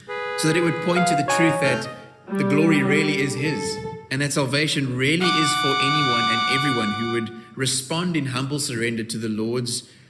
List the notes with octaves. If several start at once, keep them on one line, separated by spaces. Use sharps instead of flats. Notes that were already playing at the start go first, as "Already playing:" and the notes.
G#4 B4
F5
D#4 F#4 C#5 G#5
A3 F6 G6
D#5
G3
A4
F#5 D6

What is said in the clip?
so that it would point to the truth that the glory really is His, and that salvation really is for anyone and everyone who would respond in humble surrender to the Lord's